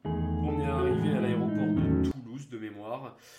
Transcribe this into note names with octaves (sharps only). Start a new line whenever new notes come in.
E2 D#3 A3 G#4
A4
F#4
A2 E3 G#3 G#4
E4
D#4
E2 D#3 F#3 A3 C#4